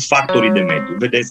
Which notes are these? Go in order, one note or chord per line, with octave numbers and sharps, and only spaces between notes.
E5
F#3 C#5
C4